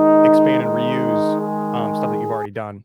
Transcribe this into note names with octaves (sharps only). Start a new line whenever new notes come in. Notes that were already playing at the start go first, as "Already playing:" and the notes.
Already playing: D#3 G#3 D#4
D#4
G#4